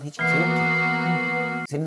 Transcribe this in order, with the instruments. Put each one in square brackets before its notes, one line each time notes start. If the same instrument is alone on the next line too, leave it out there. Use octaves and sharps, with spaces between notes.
[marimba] E3 [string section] A#3 F#4 [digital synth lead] B3 [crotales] F6 C7